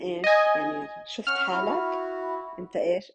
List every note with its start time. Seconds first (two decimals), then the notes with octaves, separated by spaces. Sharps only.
0.24 D#5 G#5
1.27 C#4 F#5 F6
1.52 E4 F#4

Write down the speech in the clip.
إيش؟ يعني شفت حالك أنت إيش؟